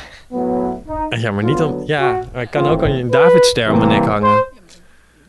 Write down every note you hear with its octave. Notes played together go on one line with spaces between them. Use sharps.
A2 F#3 B3
D#4
D3 F#3 B3 F4
F#4
A2 E3 A3 C4 F4
B4
C3 E3 G3 A#3
C5